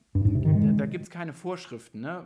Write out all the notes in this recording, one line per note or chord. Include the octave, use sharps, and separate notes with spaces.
G2
G#2
C3
D#3
G#3